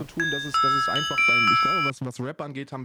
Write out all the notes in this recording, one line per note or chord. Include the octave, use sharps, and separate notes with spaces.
G#6
E6
F#7
D7
E6